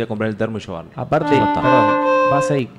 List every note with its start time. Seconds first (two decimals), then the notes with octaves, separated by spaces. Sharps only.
1.22 D4
1.61 D4 C5
2.03 C5